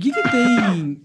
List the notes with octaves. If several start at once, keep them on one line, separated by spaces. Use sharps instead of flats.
F5